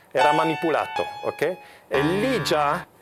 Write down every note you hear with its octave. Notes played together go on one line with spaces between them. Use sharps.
F#5 A5
G#5
D2